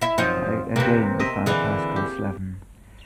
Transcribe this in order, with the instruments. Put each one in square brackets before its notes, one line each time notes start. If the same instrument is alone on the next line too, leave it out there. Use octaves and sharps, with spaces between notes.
[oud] E4 E5
[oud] F#2 F3 D#4 [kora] C4
[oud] D#2 C3 [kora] A#3 B4
[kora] C4 D#5 E5
[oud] D3 E3 [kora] G#4
[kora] G4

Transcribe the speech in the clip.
uh, again with Father Pascal Slevin.